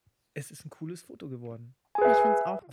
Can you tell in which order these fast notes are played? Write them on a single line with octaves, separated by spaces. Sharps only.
G#5 G#4 B4 E5